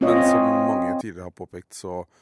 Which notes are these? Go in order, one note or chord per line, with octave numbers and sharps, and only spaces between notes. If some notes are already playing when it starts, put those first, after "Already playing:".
C4 C#4 F4 C#5 D#5